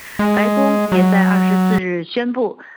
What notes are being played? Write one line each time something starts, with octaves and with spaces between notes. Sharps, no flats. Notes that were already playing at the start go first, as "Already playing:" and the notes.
G#3
F#3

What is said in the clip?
白宫也在二十四日宣布，